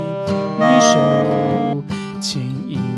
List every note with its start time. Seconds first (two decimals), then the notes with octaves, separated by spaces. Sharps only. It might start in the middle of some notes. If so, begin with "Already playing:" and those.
Already playing: G3
0.27 D#3
0.60 A#3 D#5
0.95 G#2
1.29 A#3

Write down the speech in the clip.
你手牵引